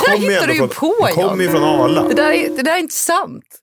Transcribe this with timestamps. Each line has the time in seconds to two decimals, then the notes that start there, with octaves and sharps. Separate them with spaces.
1.47 D#4 F4 C#5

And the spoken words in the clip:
kommer ju från, på, den kommer ju från Ala. Det där, är, det där är inte sant.